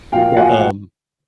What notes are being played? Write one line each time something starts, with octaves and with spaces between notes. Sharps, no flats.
A#2 F3 F5 G5
F#5 G#5